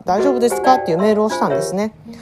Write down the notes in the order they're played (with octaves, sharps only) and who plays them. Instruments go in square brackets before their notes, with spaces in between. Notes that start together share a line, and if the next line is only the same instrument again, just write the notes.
[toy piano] F#4 G#4 A4 B4 D#5 F#5
G4 G#4 C5 F#5 G#5
D#4 D5 F5 G5 A5
E5 C6 E6
D4 F4 C5 G#5
G4 G#4 A#4 C#5 E5 F#5